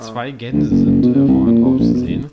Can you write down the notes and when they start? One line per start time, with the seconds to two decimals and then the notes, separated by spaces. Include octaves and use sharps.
0.53 D2
0.71 F#1
0.86 F#1
1.03 B2
1.15 C#3
1.28 C2
1.46 A#2
1.65 C3
1.79 A#1
1.94 B2
2.08 D1